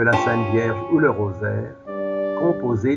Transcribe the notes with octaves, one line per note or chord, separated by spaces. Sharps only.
C#4 F4 G4 A5
G2 D5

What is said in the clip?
la Sainte Vierge ou le rosaire, composé